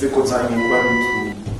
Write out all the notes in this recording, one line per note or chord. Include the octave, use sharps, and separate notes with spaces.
F4 B5
F#4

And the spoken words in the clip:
ver com o design enquanto